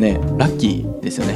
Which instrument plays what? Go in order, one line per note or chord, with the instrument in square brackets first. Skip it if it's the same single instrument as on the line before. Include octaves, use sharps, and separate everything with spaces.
[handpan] D3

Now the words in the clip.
ね、ラッキーですよね。